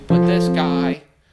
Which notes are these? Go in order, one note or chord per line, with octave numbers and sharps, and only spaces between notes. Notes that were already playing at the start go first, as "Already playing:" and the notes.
F3 A4
C4